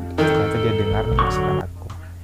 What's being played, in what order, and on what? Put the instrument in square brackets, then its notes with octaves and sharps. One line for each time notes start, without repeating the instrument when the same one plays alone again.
[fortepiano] D#3 G5 [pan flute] A4
[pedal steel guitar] D3 F#3 C#6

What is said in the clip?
ternyata dia dengar nih masukan aku.